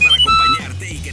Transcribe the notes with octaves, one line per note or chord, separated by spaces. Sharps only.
D#7
G7
F#7
E6